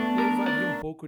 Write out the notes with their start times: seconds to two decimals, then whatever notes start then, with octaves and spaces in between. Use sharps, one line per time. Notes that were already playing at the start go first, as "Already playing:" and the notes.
Already playing: A3 B3 D4
0.18 A#4
0.46 D4